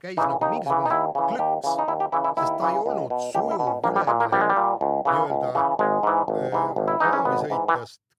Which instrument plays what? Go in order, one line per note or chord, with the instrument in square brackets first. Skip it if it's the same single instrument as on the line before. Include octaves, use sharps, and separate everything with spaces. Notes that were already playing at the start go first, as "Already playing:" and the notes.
[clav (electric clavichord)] C#3 E3 D#4
D#2 D#4
C#3 E3
D#4
D#2 E4
C#3 E3
D#2 G4
C#3 E3
D#4
D#2 E4
G4
C#3 E3 E4
E4
D#2 E4
C#3 E3
C#2
B2
C#2 G4
E4
B2
C#4
A#1 A#3
G3
A#2 G#3
A#3
A#1 G3
G#3
G3
A#2
C#2
C#3 E3
C#2
C#3 E3
G#1 G#3
G#2 E3
G#1
G#2 E3
G#1
E4
G#2 E3 D#4
C#4
G#1 B3
G#2 E3
E3